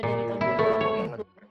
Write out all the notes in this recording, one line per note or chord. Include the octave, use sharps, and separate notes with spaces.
A#2
E4
A3
C#5